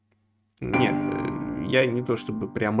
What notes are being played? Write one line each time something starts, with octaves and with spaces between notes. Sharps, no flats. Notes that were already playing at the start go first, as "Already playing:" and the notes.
G1 G4 D7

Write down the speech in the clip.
Нет, э, я не то чтобы прям